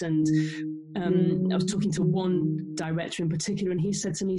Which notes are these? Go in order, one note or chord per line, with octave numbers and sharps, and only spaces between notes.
D#3
F#3
G#3
F#3
D#3